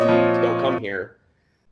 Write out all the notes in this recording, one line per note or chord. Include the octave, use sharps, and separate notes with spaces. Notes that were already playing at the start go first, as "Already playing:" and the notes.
Already playing: A#2 C#5 D#5
F3